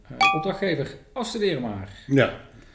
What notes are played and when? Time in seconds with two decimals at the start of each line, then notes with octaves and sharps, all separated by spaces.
0.21 G5 D6 D#7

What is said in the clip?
opdrachtgever, afstuderen maar. Ja.